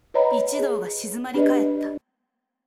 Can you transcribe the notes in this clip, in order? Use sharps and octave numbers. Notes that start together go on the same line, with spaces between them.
B4 C#5 D#5 F#5 A#5 B5
G#4
D4 G4 B4 D5 D#5